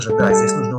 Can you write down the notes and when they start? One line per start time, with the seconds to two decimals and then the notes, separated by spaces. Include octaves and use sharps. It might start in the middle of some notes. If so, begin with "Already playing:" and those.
0.10 A4
0.20 G3
0.30 A4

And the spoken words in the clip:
же, да, здесь нужно